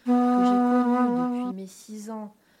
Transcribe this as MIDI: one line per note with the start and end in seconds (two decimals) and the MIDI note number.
0.06 1.50 59